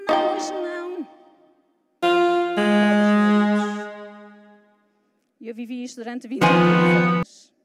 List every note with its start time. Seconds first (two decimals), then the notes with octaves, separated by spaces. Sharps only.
0.09 D#4 F4 G5
2.03 F4
2.57 G#3
6.41 D#3 F3 B3 C4 G#5